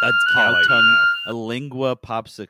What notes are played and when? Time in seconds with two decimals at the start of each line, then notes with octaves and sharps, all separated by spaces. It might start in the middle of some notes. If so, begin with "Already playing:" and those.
Already playing: F6
0.26 F#6
0.69 F6